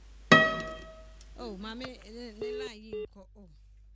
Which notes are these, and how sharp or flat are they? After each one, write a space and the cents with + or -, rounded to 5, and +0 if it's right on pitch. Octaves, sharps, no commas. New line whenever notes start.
D#5 +45